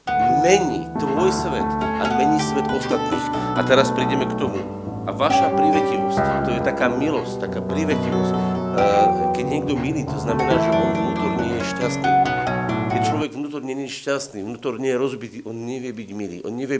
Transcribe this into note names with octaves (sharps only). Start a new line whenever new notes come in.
D2 B3
E3
E3
E3
A3
D2
D2
A3
A3 C#4
A3 C#4
B3
D3
G4
D2
B2 B4
G4
D4 A4
D4 B4
B1 A4
B2 B4
A3
B1
A3
G2
A3
A1
G2
C#4 G4
G3
G3 G4
G3
C#2
C#2
C#2
B2
B3
G3
F#2
F#2
B2 B4
F#3 A4
F#3 A4
F#3 A4
E2 G4
F#3
B3
C#3
E1
D3
D2
A3
F#4
E3 E4
E4
F#2 D4
E3 D4
F#2 D4
F#1 B3
F#1 C#4
C#3 D4
F#3 B3
B1 B3
B1 C#4
A2 D4
A2 F#4
A4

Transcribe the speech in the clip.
mení tvoj svet a mení svet ostatných. A teraz prídeme k tomu. A vaša privetivosť, a to je taká milosť, taká privetivosť, keď niekto milí, to znamená, že on vnútorne je šťastný. Keď človek vnútorne nie je šťastný, vnútorne je rozbitý, on nevie byť milý, on nevie